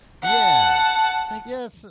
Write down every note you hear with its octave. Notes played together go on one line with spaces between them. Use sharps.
F#5 A5